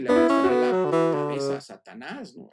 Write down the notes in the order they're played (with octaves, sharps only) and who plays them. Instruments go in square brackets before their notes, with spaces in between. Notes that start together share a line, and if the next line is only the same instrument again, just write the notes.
[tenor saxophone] B3 [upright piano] D4
[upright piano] E4
[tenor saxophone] C#4
[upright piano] F#4
[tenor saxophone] B3
F#3
D3
E3
D3
C#3